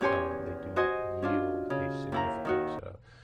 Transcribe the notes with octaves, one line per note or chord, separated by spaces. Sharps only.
E2 C#4 G4 C#5 G#5 C6
F#4 C5 D#5 G#5
C#4 D4 F4
C#3
D#2 E4 A#5
D#3 D#4 F#4